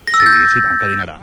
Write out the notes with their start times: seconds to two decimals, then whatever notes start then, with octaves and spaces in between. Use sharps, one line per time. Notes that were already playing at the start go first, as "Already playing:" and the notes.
0.07 A#6
0.14 E6
0.20 A6
0.26 G6
0.32 A#6